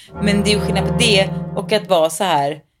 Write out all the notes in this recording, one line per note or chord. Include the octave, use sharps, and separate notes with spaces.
D#2 F3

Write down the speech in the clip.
Men det är ju skillnad på det och att vara så här,